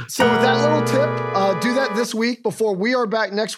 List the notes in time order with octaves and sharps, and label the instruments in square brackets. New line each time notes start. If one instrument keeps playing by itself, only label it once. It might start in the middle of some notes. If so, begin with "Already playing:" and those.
[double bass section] B2 [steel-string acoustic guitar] A3 [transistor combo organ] G#4 B4 D5 [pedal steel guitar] A#4 F#5 A#5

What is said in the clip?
So with that little tip, uh, do that this week before we are back next